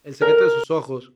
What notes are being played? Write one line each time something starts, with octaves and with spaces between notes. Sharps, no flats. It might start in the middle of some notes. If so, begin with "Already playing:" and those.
A#4